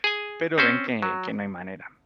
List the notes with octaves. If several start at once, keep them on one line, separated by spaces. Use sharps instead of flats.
G#4 G#5
C4 C#4 C5
F#3